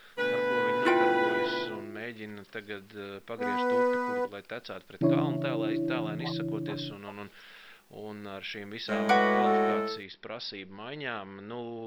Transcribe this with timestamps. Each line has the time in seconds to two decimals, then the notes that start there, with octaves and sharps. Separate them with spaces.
0.18 D2 B2 B4
0.85 E4 F4 G5
3.40 B3 B4
5.01 C#3 E3 D4 E4 C#5
8.89 A2 G#3
9.09 F#4 B4 D6
9.46 A4